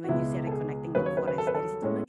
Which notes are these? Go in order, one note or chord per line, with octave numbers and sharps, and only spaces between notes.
F#4
C#2 B2 G#3 B3 E4
A4
G#4
D#2 C#3 F#3 B4
C#5
B4
B4
A4
B4
A4
A2 G#3 C#4